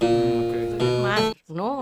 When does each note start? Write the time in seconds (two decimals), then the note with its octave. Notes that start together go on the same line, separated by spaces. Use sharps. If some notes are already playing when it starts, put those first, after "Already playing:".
0.01 A#2
0.80 B2
1.17 A3